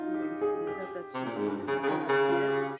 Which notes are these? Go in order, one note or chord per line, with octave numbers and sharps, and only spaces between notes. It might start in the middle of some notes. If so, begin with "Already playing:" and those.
Already playing: D#4 F4
G4
G#4
G4
C3
A#2
G#2
G2
C#3
C#3
D#3
C#3
F4
G4